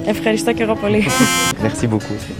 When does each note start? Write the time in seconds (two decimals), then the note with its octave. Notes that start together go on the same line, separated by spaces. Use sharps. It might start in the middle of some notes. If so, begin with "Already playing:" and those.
Already playing: E3
1.08 F3 C4